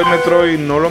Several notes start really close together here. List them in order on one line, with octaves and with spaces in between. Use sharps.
G5 C6 F#5 B4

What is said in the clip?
de Metroid no lo